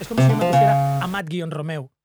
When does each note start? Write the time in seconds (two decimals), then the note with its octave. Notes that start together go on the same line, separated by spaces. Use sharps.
0.17 C3
0.29 D3
0.41 F3
0.53 C#3